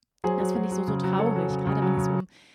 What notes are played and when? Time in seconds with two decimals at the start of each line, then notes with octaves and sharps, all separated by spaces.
0.24 F#3 G#4 C5
0.40 F#3
0.55 F#3
0.72 F#3
0.87 C#3
1.03 F#3
1.18 F#3 A4 C#5
1.35 F#3
1.50 C#3
1.67 C#3
1.82 F#3
1.97 C#3